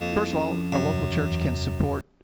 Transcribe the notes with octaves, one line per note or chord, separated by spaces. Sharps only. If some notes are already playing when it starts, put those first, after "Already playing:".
Already playing: F2 A#3
E4
C#4
F3
F#2 C3
E2
E3
E2
C3
E2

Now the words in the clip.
first of all, a local church can support